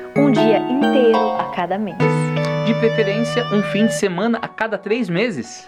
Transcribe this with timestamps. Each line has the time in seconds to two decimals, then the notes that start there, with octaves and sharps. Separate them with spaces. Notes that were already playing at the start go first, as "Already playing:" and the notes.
0.16 D#3 A3 G#4 C#7
0.36 D#4 F4 E5 F#5 A5 F7
0.81 A3 D#4 A#4 G5 G6 G7
1.13 C5 F5 F#5 A#5 B5 C#6
2.00 D#3 B3 A4
2.37 D5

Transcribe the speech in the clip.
um dia inteiro a cada mês. De preferência, um fim de semana a cada três meses.